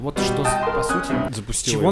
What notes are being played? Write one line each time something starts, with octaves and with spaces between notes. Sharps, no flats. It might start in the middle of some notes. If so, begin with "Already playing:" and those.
B2 G3
D#5 G5 A5 D#6
A#4 C6
C#4 G#5 D#6 F#6
G2 C3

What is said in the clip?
Вот что, по сути, Запустил чего его.